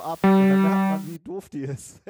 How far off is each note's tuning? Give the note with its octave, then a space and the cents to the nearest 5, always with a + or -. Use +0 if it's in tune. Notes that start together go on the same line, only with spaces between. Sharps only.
G3 -30